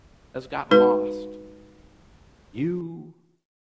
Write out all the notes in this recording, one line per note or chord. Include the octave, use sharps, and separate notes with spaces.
G#3 D#4 F#4 B4